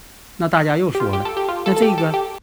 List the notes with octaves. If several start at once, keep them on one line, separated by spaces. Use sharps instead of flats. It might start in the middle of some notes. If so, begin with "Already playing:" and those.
G4
F4
G4
A4
G4
F4
A4
A4
G4
A4
G4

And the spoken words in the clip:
那大家又说了，那这个